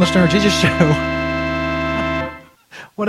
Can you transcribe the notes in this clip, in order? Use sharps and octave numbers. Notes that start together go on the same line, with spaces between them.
D#2 C4 E4 C5 A5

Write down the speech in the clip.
the Stoner Jesus show. what